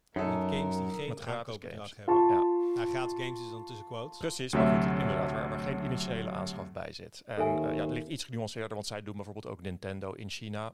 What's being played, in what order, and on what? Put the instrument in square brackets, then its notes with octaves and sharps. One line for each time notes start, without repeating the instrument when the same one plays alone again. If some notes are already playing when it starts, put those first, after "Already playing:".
[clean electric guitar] F#2 [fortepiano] D#4 A4 [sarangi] A#4
[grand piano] F4 A5 C#6
[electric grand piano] D2 C3 F#3 A3 E5
[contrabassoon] D#2 [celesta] A4 E5 G#5